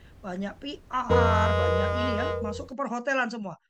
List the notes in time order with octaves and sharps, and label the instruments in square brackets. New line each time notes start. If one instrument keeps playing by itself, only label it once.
[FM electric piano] F2 A#4 B4 [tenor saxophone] G#3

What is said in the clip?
banyak PR, banyak ini ya, masuk ke perhotelan semua.